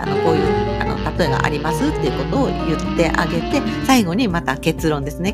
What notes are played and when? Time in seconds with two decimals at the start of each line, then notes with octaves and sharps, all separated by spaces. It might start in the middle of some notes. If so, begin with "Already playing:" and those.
0.05 G2 G4
0.15 G#4
0.26 F#4
0.35 G2 G4
0.46 G#2 G#4
0.86 A4
0.96 G2
1.06 A2
1.26 C3 A#4
1.46 D3
1.66 D#3 A#4
1.80 A4
1.92 G#4
1.99 D#3
2.06 E3 F#4
2.26 E3
2.46 F#3 F4
2.59 D#4
2.72 D#4
2.82 F#3
2.86 G3 D#4
2.96 E4
3.06 G3
3.17 D#4
3.27 A3
3.34 A#3
3.40 A3 F4
3.53 D#4
3.66 A3